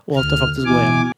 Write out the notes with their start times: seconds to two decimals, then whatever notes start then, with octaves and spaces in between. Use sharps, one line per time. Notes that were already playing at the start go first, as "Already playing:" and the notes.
0.16 D2 F6
0.65 B2 E3 G#5 D6